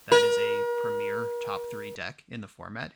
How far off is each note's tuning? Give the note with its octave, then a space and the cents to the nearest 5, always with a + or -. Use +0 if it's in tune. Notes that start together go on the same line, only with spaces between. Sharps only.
A#4 +40